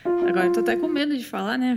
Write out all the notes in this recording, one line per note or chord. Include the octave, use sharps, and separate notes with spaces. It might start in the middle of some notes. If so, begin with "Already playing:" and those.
F4
F4
F4